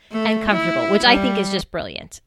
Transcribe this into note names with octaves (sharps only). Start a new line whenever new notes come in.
A3
E4
G3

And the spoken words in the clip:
and comfortable, which I think is just brilliant.